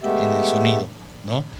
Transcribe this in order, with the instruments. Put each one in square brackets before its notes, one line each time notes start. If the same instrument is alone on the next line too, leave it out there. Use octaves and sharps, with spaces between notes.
[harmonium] G#3 A3 B3 G4 E5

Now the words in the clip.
en el sonido, ¿no?